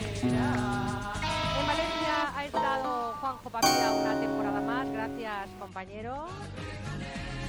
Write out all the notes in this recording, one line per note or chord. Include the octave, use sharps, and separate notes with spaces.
B2
D#4 E4
E3 A3 A4 C5 A#5
D4
C#3 D#4 F4 F#4 G5 C#6